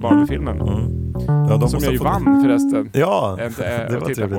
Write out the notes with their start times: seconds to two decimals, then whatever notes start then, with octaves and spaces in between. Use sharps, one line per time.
0.11 D4
0.29 C#2
0.47 D#2
0.60 E1
1.15 B1
1.28 D3
1.65 B1
2.03 A#1
2.26 C#4